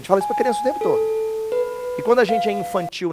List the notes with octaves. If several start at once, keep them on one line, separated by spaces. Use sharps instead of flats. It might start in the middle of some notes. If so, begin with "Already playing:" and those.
G#5
A4
B4
F5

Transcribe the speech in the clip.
gente fala isso para a criança o tempo todo. E quando a gente é infantil